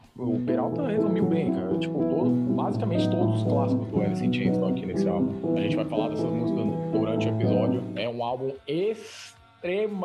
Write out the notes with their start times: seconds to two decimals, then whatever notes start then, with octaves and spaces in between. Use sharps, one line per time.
0.22 B2
0.47 A3 E4
0.72 E3
0.97 A3 E4
1.22 F#3
1.46 C4 E4
1.71 E3
1.96 B3 E4
2.21 B2
2.46 G3 C4 E4
2.71 A2
2.95 F#3 B3 D#4
3.21 A2
3.45 F#3 B3 D#4
3.70 C3
3.95 D#3 F#3
4.20 B2
4.45 F#3 B3 D#4
4.70 C3
4.94 E3 G3
5.20 C3
5.43 E3 B3 E4
5.69 D#3
5.94 A3 D#4
6.19 E3
6.43 G3 B3 E4
6.68 E3
6.93 A3 E4
7.17 A2
7.43 F#3 B3 D#4
7.67 C3